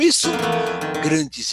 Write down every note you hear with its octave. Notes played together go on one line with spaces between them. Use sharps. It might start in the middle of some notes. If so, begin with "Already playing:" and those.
F2 B3
A#3
E3 A3 B3
F2
F2
D#3
D#3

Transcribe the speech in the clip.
isso? Grandes